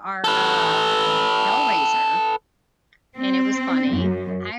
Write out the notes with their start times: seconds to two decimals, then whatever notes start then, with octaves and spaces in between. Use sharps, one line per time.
0.24 A4 B4
3.16 C4
3.93 F#2